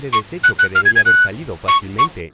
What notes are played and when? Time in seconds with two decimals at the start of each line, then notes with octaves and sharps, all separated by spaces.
0.13 C#6
0.44 F#6
0.59 F#6
0.75 F6
0.85 G#6
0.96 G#6
1.06 F#6
1.68 C#6
1.99 C#6